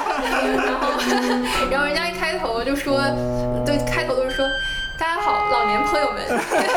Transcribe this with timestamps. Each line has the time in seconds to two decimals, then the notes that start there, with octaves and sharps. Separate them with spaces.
0.16 C4
0.86 B3
1.55 F#3 E6
2.84 B2
4.28 G6
5.16 G#4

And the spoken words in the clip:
然后然后人家一开头就说，对，开头都是说。大家好，老年朋友们，